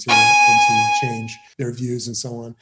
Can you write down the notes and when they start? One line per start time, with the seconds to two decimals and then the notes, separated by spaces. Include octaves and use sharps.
0.08 G#5